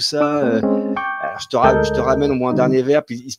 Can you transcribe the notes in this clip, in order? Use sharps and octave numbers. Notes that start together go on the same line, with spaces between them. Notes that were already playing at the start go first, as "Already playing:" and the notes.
D4 D6 E6
A3 A#3 C4
G#3 C4 C#4
G5 C#6 D6 G6
D2 G#3 A4 A#4 D#5 G6
D3 G3 D#4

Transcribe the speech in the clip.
ça. euh, alors, je te, ra- je te ramène au moins un dernier verre, puis il se